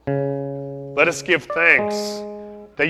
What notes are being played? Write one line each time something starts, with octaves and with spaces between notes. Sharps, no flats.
C#3
D5
G#3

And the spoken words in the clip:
Let us give thanks that